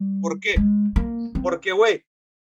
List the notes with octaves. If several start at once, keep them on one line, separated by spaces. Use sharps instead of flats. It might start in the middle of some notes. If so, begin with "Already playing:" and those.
Already playing: G3
G#3
A#3
C4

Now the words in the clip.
¿Por qué? Porque, güey,